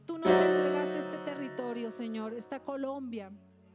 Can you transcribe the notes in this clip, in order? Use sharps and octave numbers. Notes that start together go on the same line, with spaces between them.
F#3 D#4 F#4 C5 D5 E5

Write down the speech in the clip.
Tú nos entregaste este territorio, Señor, esta Colombia